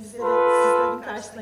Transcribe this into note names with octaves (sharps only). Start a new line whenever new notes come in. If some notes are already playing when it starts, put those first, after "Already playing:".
F4 A4 B4